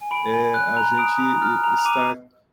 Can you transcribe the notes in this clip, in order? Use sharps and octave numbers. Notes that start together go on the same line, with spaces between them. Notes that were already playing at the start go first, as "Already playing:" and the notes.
Already playing: G#5
B5 D7
G#5
F#6
A#5
D#6 D7
A#5
F6
A#5
F7
D6 D#7